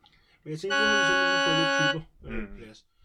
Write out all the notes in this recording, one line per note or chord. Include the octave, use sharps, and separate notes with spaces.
C#4 F#6